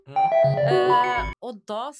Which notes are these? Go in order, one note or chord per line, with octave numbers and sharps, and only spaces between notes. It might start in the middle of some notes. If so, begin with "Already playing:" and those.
G5
E5
C#3
D5
F#4
B5
C#7
G#1